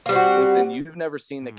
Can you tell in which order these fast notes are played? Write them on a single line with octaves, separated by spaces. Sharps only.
A#3 G3 C4 F#4